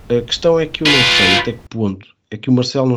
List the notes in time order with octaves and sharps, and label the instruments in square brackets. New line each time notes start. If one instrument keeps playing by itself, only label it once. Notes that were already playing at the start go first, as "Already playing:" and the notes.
[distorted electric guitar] F4 B4